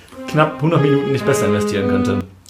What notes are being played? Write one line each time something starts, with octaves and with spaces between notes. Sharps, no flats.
C4
G#4
G#3
B3